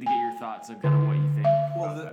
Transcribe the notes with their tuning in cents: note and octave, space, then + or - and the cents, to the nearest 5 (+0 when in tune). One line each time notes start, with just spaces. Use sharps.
G#5 -25
D3 -10
E5 +35